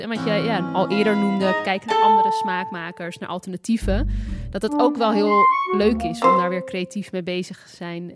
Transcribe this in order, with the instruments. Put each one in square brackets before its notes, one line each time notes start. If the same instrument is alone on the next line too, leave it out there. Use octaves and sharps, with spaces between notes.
[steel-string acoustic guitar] G#2 E3 C4 [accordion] C#4
[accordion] F5 B5
[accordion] G#2 D#5 A#5 [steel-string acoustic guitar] G#5
[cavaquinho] A4 A5
[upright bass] G1 A3
D#1 F#3
[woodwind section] D4
C#4
D4
C6
C#6
F#4
D2
A#3
[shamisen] C4 C5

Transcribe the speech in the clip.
En wat je ja, al eerder noemde, kijken naar andere smaakmakers, naar alternatieven. Dat het ook wel heel leuk is om daar weer creatief mee bezig te zijn.